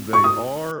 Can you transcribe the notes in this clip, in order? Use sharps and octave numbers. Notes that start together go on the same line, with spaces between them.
C#6
D#6